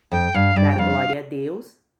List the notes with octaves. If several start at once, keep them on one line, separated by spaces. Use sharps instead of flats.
F2 G5
G2 F5
G2 D5
G5
F2 F5